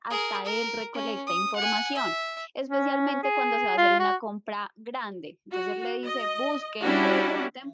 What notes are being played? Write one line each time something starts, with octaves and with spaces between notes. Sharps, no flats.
G#4 A#4
A#4
C#4
D#6
F#5 G#5
E5
C#4
G#4
F4
F#4
F#4
D#5
G3 C#4 D4 E4 F#4 G4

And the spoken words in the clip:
hasta él recolecta información, especialmente cuando se va a hacer una compra grande. Entonces le dice, busquen, pregunten